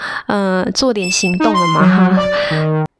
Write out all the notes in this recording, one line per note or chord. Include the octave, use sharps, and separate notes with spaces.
E7
D#4
C6
F#3
D5
D#3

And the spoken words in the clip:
呃做点行动了嘛，哈。